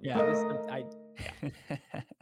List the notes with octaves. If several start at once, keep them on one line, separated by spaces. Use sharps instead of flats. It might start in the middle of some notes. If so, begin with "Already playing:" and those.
A3 A#4 D#5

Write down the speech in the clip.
Yeah. This um, I. Yeah.